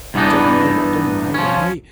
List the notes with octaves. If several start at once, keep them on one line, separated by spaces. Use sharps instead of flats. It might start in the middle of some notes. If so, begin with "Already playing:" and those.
E2 G2 E3 B3 D4 D#4
F3 C#4